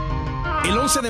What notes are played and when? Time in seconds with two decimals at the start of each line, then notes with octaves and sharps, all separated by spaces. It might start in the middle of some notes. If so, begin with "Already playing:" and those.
Already playing: D#3
0.10 C3
0.26 C3
0.44 D#3 F4
0.51 D#4
0.58 D4
0.61 C3
0.67 D#4
0.78 C3